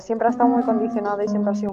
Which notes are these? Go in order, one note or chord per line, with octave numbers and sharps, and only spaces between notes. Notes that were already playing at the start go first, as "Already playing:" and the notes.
B3
C4
B3
A#3
G#3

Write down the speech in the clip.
siempre ha estado muy condicionado y siempre ha sido